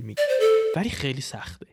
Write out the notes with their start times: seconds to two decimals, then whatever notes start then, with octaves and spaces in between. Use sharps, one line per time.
0.17 D5
0.29 C5
0.40 A4